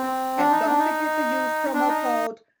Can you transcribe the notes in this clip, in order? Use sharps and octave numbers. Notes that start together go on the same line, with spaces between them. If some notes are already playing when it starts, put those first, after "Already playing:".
Already playing: C4
D4
D#4
D4
D#4
D4
D#4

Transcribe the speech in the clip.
And don't forget to use promo code